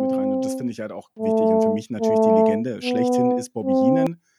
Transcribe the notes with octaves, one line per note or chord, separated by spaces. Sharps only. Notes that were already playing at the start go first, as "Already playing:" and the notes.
Already playing: C4
A3
A3
B3
C4